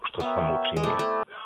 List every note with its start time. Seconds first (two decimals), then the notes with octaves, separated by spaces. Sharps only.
0.20 B3 F#4 A#4 C#5 E5 G5
0.76 G#3
0.83 G3 A3 C4 E4 A4 D5
0.99 A3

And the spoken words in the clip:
što sam učinio.